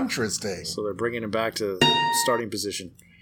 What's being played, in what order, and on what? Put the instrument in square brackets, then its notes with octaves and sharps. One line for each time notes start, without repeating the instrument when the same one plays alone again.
[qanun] A#5